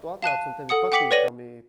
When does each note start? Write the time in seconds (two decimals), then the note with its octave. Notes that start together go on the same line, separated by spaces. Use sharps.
0.22 F5 A5 F#6 D#7
0.69 A4 F#5 D#6 C#7
0.92 F#5 G5 D6 B6 C#7 F#7
1.11 B4 C#5 D5 A#6 D#7 F#7